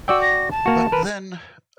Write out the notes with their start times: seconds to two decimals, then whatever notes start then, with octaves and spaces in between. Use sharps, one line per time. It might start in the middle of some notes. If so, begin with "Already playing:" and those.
0.08 F#4 D5 G5 E6
0.22 A#6
0.51 A5
0.66 A#3 F#4
0.92 A#4 B4